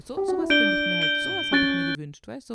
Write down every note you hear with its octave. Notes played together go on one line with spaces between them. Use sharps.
G4
F#4
E4
D4 G6 D7 G7
G6 D7 G7
C#4 F#6 A6 D7 G7